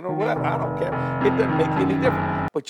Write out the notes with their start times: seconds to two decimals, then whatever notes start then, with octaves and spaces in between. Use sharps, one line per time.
0.09 D#3
0.36 F1
0.64 F1
0.92 F1
1.21 F2
1.49 D#3
1.76 F#2
2.05 F#1